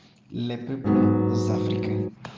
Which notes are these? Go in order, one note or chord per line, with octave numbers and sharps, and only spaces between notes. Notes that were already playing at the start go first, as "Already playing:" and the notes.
G#2 F#3 B3